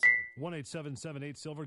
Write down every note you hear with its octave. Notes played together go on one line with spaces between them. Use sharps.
B6 C7